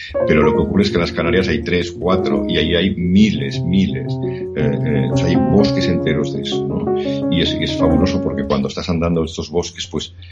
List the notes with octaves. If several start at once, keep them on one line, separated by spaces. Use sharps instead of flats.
C#5
A#2 C5
A#2
A#4
G#3
A#2
A#2
F3
A#2
A#2
F3
F3
A#2
G#3 F#4
F4
G#3 D#4
A#2
G#3
A#2
F#3
C3
C3
C3
F#3
C3
C3
F#3
F#3
C3
C3
C3
C3 C#4
F#3
C4
C3
C#4
C3
F3
C#3
F3
G#3
C#3 F#4
G#3 G#4
G#3 F#4
C#3 C#4
C#3 C#4
F3
D#4
C#3
D#4
C#3
C#4
G#3 C4
C#4
G#3
G#3